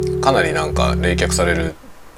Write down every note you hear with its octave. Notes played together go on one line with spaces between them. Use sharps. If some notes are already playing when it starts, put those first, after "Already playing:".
Already playing: D2 C#3 F3 F#4 G#4
D2 C#3 F3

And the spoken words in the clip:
かなりなんか冷却される